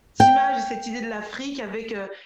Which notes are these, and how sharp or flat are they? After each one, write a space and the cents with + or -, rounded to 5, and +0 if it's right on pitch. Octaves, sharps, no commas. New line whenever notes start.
G5 +5